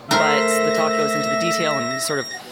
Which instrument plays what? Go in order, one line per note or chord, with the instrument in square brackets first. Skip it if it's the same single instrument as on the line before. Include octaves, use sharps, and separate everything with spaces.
[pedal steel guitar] A3 C5 [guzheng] A#4 [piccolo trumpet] E5 [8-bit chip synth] A#6